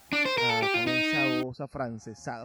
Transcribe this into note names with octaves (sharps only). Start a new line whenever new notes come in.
D4
C5
A#4
A4
G4
F4
D#4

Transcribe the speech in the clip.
uh, con esa voz afrancesada.